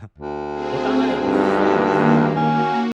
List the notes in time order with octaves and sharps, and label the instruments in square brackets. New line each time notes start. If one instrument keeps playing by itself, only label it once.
[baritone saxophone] D2
[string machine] C4 G#4
[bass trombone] G2 [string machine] D#4 G4
[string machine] D#3 A#3
[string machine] A#3 F#4 [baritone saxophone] C#4